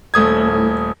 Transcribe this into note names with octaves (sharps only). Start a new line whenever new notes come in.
D#1 A3 D#6 G#6